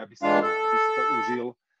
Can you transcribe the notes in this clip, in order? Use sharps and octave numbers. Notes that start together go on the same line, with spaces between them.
A2 E3 G#3 D4 F4 F5
A4